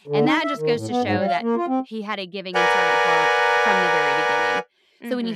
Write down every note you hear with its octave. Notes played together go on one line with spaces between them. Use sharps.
D3
D#4
E5
D#3
A2
B3
G#2
G3
F5
A#3
F4
C4
A#4 B4 D5 F#5 G#5 A#5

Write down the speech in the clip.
And that just goes to show that he had a giving and servant heart from the very beginning. So when you Mhm.